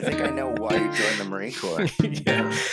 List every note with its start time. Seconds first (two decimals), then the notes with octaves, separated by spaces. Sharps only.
0.12 E2 D#4
0.70 D3 F4 G5
1.99 D3 E3 G#3
2.27 A2 A3 G4 A#4